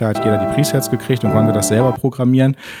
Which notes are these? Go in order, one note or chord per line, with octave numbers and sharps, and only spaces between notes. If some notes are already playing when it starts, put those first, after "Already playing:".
A2 G3 E5 G5
D2 D3 F#3 E5 G5
G5 B5